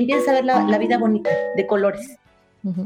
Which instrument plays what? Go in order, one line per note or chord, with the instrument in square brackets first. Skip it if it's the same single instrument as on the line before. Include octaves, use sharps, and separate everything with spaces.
[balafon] F4 B4 C#6
[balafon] G#3 D#4 [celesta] G5 A#5 C#6
[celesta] E4 F4
[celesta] B4 G#5 A#6 [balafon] C#5 D5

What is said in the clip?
empieza a ver la, vida bonita, de colores.